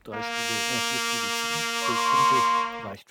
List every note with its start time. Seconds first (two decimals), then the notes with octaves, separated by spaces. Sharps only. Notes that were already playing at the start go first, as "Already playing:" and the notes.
0.14 A#3
1.82 C#5 C6 C#6